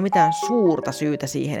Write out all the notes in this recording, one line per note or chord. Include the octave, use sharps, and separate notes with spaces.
G#5
G4
E4
D5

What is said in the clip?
mitään suurta syytä siihen,